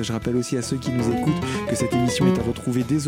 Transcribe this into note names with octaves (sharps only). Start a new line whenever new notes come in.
E4
D2
B3
F3
C3
G#3
D5
C5
F4
B4
F#3
E2